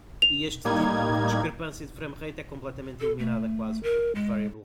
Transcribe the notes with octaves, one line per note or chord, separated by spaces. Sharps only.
F7
A2 G3 A#3 D#4 G#6
A4
A3
A#4
G#3